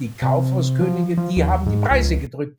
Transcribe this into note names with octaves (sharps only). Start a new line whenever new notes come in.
C3
F3
F3
D#2
G#2
C#2